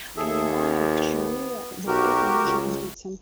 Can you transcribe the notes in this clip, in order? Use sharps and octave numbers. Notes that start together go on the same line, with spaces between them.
D#2 G#4 A4 E5
B3
B1 F#4 G4 A#4
C#2